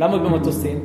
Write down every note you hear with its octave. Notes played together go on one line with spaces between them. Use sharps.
F2 E3
D#3
F2 C#3